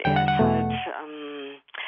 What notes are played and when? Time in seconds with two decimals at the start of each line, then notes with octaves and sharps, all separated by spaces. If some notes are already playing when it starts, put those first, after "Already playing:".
0.05 E2 D3 G3 G5
0.16 F#5
0.28 F#5
0.39 E2 B2 A3